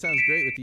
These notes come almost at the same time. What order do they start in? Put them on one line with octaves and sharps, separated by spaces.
C#7 E7 D7 B6